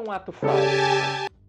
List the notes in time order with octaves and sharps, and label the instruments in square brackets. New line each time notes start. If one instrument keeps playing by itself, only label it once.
[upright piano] C#3 A4 D5 [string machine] G4 G#5 A5